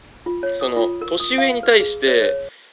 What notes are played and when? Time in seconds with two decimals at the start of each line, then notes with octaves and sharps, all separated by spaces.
0.26 F4
0.43 C#5
0.61 D#6
0.77 F4
1.01 A#4
1.20 D#6
1.38 F5
1.63 B4
1.81 G#4
2.07 C#5
2.22 C#5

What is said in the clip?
その年上に対して